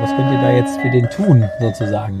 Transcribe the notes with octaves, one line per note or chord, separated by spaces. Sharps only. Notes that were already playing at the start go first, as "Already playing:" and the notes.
Already playing: C#4
D#5
D5
D#5
D5
D#5
F5
E5
D5
D5
D#5
E5
D5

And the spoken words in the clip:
Was könnt ihr da jetzt für den tun, sozusagen?